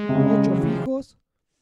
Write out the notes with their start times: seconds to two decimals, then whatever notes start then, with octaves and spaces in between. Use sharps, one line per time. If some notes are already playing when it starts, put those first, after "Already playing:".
Already playing: G#3
0.09 C3
0.15 C#3
0.48 F#3
0.58 E3
0.69 F3